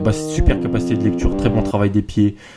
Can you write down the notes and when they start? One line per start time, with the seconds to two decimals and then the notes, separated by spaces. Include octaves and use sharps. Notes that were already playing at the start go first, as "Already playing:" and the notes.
Already playing: D#3
0.36 F3
0.47 G2
0.58 F2
1.21 F2
1.32 G2